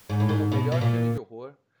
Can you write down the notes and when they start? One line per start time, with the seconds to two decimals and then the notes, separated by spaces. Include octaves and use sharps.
0.09 G#2
0.20 A2
0.29 G#2
0.52 B2
0.72 B2
0.81 A#2